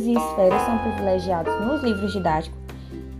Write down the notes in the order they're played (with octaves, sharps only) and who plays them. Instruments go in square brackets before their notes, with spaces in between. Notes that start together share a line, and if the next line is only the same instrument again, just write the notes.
[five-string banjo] D#3
[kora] B3 C4 [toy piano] A#4 F#5 [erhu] G#5
[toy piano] E4 A4 D#5 [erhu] F6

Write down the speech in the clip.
e esferas são privilegiados nos livros didáticos